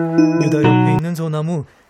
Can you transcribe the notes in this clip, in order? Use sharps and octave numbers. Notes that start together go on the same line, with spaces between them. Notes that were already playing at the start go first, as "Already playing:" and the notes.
Already playing: E3
D#4
D#4
B2 F#3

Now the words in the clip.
유다 옆에 있는 소나무